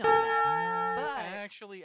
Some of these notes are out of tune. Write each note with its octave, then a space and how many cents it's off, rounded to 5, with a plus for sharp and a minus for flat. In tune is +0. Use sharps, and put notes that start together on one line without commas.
A4 +40 G#5 +0